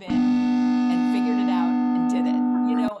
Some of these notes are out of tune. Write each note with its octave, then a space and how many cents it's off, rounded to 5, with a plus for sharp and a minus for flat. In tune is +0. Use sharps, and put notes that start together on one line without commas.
B3 +0 D4 +25